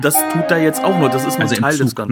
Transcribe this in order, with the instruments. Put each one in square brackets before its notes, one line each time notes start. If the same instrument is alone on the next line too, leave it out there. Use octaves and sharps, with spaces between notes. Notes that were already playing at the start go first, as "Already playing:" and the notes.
Already playing: [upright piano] G#5
[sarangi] D#4 [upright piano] F#5
[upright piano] F5
D#5
[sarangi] C#4
[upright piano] D#5
[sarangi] C4
[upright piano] D#5
F5
D#5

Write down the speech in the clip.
Das tut er jetzt auch nur. Das ist nur also Teil Zug, des Ganzen.